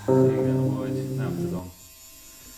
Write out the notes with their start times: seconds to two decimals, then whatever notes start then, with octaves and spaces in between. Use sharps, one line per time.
0.08 C3
0.23 C3
0.38 C3
0.52 C3
0.66 D4
0.80 C3
0.95 C3
1.09 C3
1.23 F3
1.38 F3